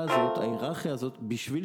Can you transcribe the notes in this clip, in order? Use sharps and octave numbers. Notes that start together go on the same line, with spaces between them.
A3 C4 F4 A#4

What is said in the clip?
הזאת, ההיררכיה הזאת, בשביל